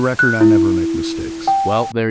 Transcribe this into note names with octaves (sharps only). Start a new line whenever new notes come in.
F#6
E4
G5